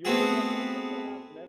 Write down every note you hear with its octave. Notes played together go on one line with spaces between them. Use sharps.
A3 B3 C4 F#4 G#4